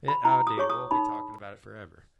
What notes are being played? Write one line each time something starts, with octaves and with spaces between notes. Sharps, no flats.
B5
E4 A#5
D#6
G#4 C#5 C#6
D#6
D#4 B5